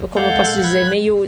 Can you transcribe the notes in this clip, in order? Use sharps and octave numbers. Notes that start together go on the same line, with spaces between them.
G#3 A4 F5 F#5 G6
B5 F#6 G#6